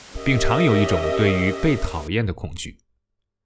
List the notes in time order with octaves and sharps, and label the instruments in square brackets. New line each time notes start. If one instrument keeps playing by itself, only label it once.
[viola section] C#4 G4 A#4 D#5 E5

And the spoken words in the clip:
并常有一种对于被讨厌的恐惧。